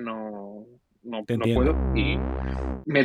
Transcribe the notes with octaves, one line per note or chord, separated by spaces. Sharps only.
C2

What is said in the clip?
no, no, puedo. Y me